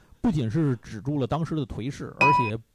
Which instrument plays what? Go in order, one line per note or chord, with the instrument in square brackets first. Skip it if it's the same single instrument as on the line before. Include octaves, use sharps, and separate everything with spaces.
[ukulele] B5 [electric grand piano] D#7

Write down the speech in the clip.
不仅是止住了当时的颓势，而且